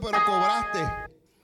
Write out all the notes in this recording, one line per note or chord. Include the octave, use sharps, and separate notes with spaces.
G#4 D#5 G#5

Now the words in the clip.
pero cobraste